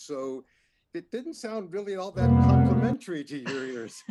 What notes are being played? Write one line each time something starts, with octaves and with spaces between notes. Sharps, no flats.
F1 G3 A#3 B3